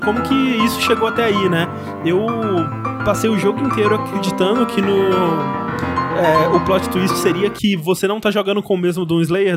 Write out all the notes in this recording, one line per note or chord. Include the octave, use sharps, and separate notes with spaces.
F2 F6
E3 E6
A3 E6
A3
F2 C6
F2
E6
A3 D6
E6
F2 F6
A1 E6
A1
C6
D3
G2
A3
G2
D3
A1
A2 D6
A2 E6
C4 E6
A2
C4 D6
A2 F6
C4 E6
G3
C4
A2
E6
A2 D6
E3 C6
C4
G3
C4
G3
A#3 E6
A#3
A1
G3
A#3 E6
G3
A#3
A1
F1
F2
F1 C6
E3
F1 A#5
C6
E3
F2 C6
F2
A#3
C2
F3 D6
C2
A#3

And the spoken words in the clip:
Como que isso chegou até aí, né? Eu passei o jogo inteiro acreditando que no é, o plot twist seria que você não tá jogando com o mesmo Doom Slayer